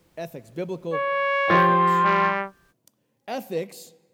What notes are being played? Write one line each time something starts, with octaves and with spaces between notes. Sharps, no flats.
C#5
F3 G4 C6
G3